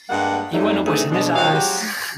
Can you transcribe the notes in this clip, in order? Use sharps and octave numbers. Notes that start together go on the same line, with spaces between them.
G2 G3 G#3 A#3 F#5
F2 F#3 G3 A3 D#4
C3 D#3 E3 A3 D4 G#4
B2 G#3 D4
F3 G3 F#4 C#5 D#5 F5
F#3 G#3 F#4 G4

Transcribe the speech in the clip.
Y bueno, pues en esas,